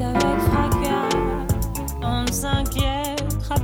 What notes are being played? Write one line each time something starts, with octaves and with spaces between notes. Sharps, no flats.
G3 F4
A2
A#2
F3
A#2 G4
A4
F3
A4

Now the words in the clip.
avec fracas. On ne s'inquiétera